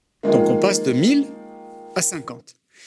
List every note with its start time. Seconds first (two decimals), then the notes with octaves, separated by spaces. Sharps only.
0.23 D#3 F3 G#3 A#3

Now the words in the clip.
Donc on passe de 1000 à 50.